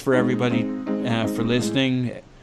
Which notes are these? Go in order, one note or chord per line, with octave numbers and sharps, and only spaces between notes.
G#3 C4 D#4
G#3 C4 D#4
G#3 C4 D#4
G#3 C4 D#4
A2 E3 G#3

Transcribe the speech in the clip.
for everybody uh, for listening.